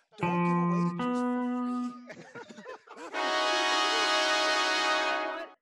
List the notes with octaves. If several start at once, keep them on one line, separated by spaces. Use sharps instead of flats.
F3
B3
C#4 D#4 E4 F#4 G#4 D#5